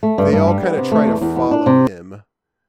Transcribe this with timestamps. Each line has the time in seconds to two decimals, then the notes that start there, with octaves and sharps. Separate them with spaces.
0.03 A3
0.18 G2
0.33 G2
0.47 G3
0.62 B3
0.77 C3
0.92 A3
1.07 E2
1.21 E2
1.36 B3
1.51 D4
1.66 C3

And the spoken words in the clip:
They all kind of try to follow him